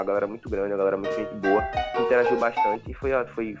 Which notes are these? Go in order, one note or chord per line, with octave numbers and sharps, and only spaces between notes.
F#4 A#4 D#5
F#4 G4 E5 F5
D#5 F#5
F#4 A#4 A#5
A#4 C5 G#5
F#5 A5